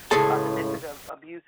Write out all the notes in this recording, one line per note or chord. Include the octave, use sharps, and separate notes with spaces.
C#2 A2 G#4 A4 A5